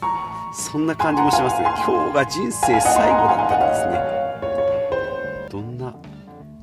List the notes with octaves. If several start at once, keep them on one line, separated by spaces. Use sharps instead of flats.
A#5 C#6
G#5 C6
F#5 A#5
F5 G#5
G#5 C6
F5 G#5
F5 G#5
D#5 F#5
C6
A#5
G#5
F#5 A#5
F5 G#5
F5 G#5
D#5 F#5
C#5 F5
C#5 F5
C#5
C#5
C5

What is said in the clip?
そんな感じもしますね。今日が人生最後だったらですね。どんな